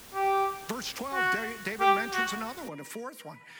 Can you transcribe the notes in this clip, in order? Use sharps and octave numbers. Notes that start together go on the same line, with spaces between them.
G4
F#4
G4
F#4